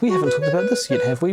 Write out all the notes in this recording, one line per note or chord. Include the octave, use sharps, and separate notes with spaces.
F#4
B4
C#5
B4
C#5
B4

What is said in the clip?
We haven't talked about this yet, have we?